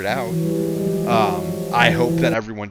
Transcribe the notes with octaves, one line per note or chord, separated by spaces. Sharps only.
F#3
E3
G3
G#3
G3
F3
F#3
G3
F#3
F3
E3
F3
E3